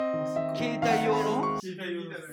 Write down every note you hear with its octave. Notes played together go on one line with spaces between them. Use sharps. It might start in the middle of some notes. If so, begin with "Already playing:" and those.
Already playing: C4 D#5
D#3
D#3 E5
D#3
D#3 F5
F#5
F5
C4
B5
G#3
C#6